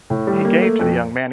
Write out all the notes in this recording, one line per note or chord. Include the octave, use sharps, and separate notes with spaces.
A2
G3
A#3
A3
F2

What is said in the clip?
he gave to the young man.